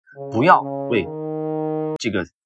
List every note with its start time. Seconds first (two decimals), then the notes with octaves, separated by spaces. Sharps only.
0.15 C#3
0.60 C#3
1.04 D#3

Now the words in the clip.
不要为这个